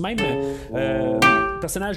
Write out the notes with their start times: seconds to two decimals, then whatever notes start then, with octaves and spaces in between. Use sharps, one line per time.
0.18 C#3 A4
0.70 A2
1.22 G4